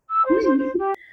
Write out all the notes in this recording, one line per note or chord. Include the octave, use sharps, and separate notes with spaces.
E6
C5
C5
C5
G4